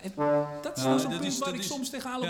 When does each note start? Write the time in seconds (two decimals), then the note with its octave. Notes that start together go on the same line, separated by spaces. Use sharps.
0.18 D3
0.83 C3